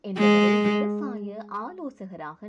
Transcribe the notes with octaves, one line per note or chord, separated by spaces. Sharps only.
G#3